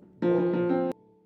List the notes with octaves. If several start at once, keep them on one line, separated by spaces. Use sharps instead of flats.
F3
F3
F3
C4